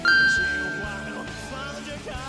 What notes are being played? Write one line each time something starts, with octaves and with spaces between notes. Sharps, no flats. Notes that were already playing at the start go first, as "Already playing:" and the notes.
F6 G6